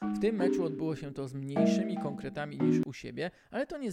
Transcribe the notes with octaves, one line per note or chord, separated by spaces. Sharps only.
G#3 D#4
C4 D4 G4 G#4
G3 A3 E4 A#4 D#5 E5
G5
E3 B3 D4 D#4 F#4